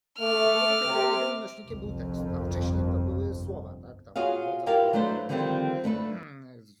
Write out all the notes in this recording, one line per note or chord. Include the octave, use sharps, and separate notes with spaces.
A3 D6 F6
C3
G1 C2 F2
F4 F#4 G#4 C#5 F5
E4 F4 G4 A#4 F5
F#3 A3 D4 B4 C5
D3 D#3 F3 G3 C4 F4
A3 D4 A4 B4